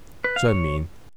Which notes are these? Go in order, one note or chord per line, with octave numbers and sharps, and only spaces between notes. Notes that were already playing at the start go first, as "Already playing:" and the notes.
B4
F5
C#5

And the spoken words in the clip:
证明